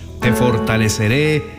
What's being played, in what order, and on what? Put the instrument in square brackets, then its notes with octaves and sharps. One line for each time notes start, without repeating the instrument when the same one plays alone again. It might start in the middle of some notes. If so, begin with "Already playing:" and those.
[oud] G#3 C#5 E5 [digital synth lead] A3 [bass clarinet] F#4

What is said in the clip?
te fortaleceré